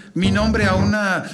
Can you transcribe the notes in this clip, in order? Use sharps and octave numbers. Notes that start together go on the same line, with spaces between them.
F#2 A#2
C#2
D2 G2 D#3 G#3
F2 G#2 D#3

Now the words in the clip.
mi nombre a una